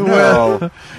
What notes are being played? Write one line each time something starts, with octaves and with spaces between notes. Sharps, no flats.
A#4
G4